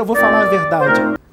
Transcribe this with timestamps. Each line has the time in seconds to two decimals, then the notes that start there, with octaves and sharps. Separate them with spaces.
0.14 A#2 A3 C4 D#4 D5
0.81 C5
0.86 A#2 A3 C4 D#4 A#4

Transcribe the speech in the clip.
eu vou falar a verdade.